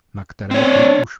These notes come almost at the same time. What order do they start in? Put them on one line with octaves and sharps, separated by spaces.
C4 C#5 D4